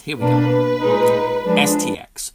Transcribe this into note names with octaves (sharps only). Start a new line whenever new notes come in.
B2 A#3 D4 B4
A#2 G#3 D#4
F3 G#3 D4